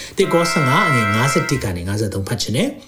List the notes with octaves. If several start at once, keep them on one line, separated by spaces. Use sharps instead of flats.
A#4 C5 E5